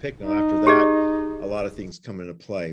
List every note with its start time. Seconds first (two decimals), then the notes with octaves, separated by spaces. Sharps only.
0.20 D#4
0.67 G4 G#4 D#5